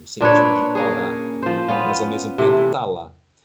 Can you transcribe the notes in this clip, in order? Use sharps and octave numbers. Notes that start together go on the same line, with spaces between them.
A#2 D4 B4 C#5
A#3 C#4 G#4
F3 C5
B3 C#4 F4
C3 E3 A3